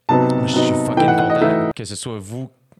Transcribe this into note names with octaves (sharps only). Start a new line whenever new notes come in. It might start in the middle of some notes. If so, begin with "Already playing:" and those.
C3 F#3 B3 D#4 A5
C3 F#3 B3 D#4
E3 A3 D#4 G5
F#5
F#5
D#5
E3 A3 D#4 E5